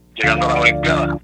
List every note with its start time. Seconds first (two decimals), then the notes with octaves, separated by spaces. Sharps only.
0.23 D2 D3 F3 F5
0.38 F5
0.53 D5
0.69 D5
0.84 D2 D3 F3